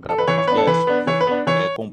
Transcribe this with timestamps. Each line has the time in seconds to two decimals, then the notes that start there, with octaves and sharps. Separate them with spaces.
0.09 A4
0.18 B4
0.27 E3 C#5
0.38 C#5
0.47 B3 B4
0.52 D4
0.57 A4
0.67 E3 B4
0.87 B3 D4
1.07 E3 C#5
1.21 B4
1.27 B3 D4
1.47 E3 C#5